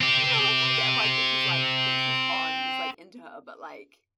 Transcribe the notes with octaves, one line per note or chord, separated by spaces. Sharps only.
C4 G4